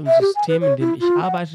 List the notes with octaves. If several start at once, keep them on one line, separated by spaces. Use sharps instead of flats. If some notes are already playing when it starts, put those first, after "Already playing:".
E5
G4
G#5
B4
C#5
E4
F4
F#5